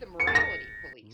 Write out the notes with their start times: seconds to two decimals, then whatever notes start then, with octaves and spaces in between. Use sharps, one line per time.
0.20 C#7
0.27 A6
0.35 A#6